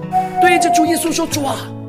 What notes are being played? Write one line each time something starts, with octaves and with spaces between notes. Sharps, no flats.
F#5
F#5
F5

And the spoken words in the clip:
对着主耶稣说：“主啊，